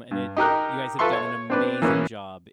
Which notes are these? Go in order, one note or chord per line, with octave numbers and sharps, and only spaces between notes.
G2
D#4 G4 A#4 F#6
F4 A4 B4 E5 C6 C#6
C#5
C4 D4 B4
E3 A#3 B3 C#4 F#4